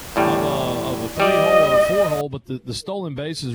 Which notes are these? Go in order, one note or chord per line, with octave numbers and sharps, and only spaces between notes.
E2 A2 G3
G3 D5 D#5